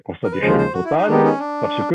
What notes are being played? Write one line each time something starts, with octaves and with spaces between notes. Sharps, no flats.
A#4
B4
D#2 C#3 F3 G#3 C5
C5
F#4
E4
D#4
D#3 G#3 B3 D4 D#4 G4
C#4
D4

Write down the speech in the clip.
constat d'échec total parce que